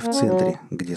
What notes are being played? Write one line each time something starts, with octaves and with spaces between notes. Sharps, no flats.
A#3
C#4
F#3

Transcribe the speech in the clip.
в центре, где